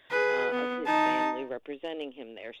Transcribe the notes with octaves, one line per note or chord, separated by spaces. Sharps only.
G#4 B4
B3
D#4 A5